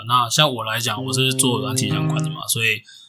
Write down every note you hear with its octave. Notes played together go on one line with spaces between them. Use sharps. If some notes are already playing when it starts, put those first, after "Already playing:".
C3
D#3